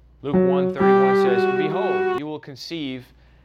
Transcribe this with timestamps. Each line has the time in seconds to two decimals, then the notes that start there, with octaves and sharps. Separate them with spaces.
0.33 F#3
0.79 G3 G4
1.26 F#4
1.72 F#4